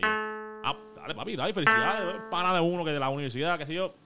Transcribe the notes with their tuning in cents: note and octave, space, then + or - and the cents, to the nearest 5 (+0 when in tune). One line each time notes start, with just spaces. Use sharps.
A3 -40
A3 +5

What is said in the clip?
Y yo, ah, dale, papi, dale, felicidades. Pana de uno que de la universidad, qué sé yo.